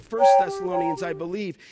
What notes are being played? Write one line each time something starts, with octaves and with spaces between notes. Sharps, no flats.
C#5 G5 A#5
G4
C#5 G5 A#5
G4